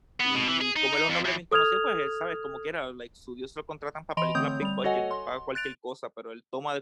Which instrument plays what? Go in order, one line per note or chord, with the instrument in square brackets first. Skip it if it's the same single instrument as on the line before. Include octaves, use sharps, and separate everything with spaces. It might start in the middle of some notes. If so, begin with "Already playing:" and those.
[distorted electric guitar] B3
B2
E3
G#4
D#4
D#4
F2
E2
[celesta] A4 D#6 F6 G#6 F7
[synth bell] E3 D#5 B5 C6 D7 F7
D3 A3 C4 C#5 D#6 G6
G3 F7
F#4 A4 C#5 D#5 F#5 G#5
C6
F#6 A6 D7 F7